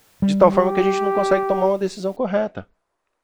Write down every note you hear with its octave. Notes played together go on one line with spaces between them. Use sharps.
G3
G4